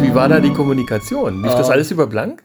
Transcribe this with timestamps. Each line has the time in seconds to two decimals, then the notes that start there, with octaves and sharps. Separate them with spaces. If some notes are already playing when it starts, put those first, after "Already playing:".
Already playing: F#2 D3 F#3 B3 D4
0.27 C#6
1.24 D6